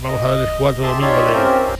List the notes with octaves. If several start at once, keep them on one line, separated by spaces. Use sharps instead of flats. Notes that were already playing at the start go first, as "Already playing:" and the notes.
D#5
G4 G#4 E5 A5 C6
D#4 F4 G4 C#5 D5 E5
C4 C#4 G4 A#4 C5